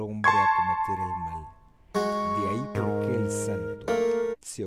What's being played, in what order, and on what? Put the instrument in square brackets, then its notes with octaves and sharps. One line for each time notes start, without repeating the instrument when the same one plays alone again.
[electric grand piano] A5 C6 C#6 G#6
[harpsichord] G#3 F#4 [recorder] C#6
[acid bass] G#2 [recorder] A#4
[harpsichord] A3 [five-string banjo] A#3 [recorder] A#4